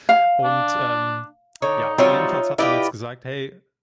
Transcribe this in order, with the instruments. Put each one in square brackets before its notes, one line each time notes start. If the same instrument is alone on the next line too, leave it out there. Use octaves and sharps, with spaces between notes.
[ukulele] F5
[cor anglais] D4
[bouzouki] D3 [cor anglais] D#4 [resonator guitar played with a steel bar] C#5
[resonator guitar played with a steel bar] G3 C4 F#4 [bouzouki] F4 C#5 E5
[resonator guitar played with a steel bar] E4 B4 D5 [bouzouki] F4 G4 D#5